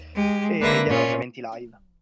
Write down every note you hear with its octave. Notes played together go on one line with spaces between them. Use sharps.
G#3 G4
D3 A#3 B4 E5 A#6
A#2 C#4 F4